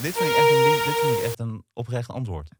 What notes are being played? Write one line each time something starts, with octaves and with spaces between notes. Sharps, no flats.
A#4